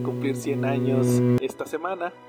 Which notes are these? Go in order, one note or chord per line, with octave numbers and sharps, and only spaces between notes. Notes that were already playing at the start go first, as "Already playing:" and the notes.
Already playing: B2
B2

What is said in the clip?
cumplir 100 años esta semana.